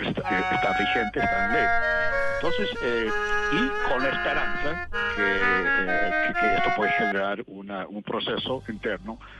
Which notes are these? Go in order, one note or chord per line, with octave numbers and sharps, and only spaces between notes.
F#3 F#5 G#5
C#4
A#3 F5
F#5
F5
D#5
C#5
C#5
B4
A#4
G#3 G#4
B3
A#3
G#3 F4
G#3 A#4
A#3
B3
C#4
D#4 F5 F#5
D#4
F4 F5
F#4
G#4 F5